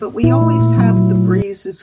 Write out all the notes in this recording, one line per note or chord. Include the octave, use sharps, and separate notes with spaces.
A#2 E4
A3
A#2
F#3
F#3
F#3